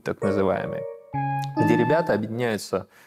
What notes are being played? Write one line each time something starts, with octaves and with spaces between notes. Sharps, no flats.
A#4 C#5 D5
C#3 G#5
E3 D4 D#4 A5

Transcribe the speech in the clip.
так называемые, где ребята объединяются